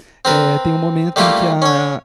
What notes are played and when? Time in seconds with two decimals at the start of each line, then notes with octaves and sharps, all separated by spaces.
0.25 C4 A#4 B4
1.16 G3 A3 A#3 E4 F4 G4
1.62 C#4 C#5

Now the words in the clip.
é, tem um momento em que a,